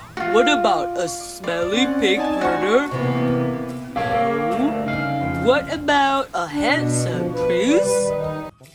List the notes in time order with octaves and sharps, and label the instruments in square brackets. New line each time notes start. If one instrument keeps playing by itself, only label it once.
[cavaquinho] F4 F#4
D5
[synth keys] C4 C#4 F#5
D#4 G#5 A5
[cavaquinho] F#4 C#6
[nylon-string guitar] C3 E3 [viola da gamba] A#3 B3
[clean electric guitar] G4 A4 C#5 [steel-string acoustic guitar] A#4 F5
[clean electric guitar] A#3
D2 G2 A3
[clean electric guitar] C#3 F5 [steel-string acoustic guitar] D#4
[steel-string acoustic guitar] F2 G5
[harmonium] D4
B2
F3
B4
G3
B4
D#3
D#4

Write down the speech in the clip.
what about a smelly pig herder? No. What about a handsome prince?